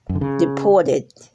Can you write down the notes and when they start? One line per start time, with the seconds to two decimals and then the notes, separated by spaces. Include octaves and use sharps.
0.09 F#2
0.15 D3
0.21 C#3